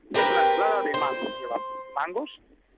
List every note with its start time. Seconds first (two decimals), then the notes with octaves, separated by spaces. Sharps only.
0.14 C4 G4 A#4 B4
0.94 C5